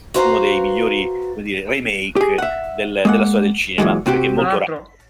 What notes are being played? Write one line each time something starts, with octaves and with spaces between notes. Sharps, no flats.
F#4 B4 C5 F5 G5 A#5
G4 G#4
E5 F#5
G#3 A#3 F#5
A#2 E3 F#3 G#3
C3 C4 F#4 G4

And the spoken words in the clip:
uno dei migliori dire, remake del, della storia del cinema perché è molto raro.